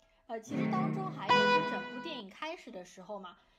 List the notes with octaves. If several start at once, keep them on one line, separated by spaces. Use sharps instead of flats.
C3 D#3 F#3 A3 C4
E3 G#3 B3 B4